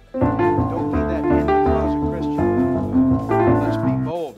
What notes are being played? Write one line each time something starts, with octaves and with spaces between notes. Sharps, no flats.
C4
A1 D4
G2 D3 F4
A1
G2 D3
D2
D3
F4
D2 D4
D3 G4
D2
D3
D2
D3
G1 F4
F2 C3
G1
F2 C3
A1
A2 G4
F4
A1 D4
A2
C2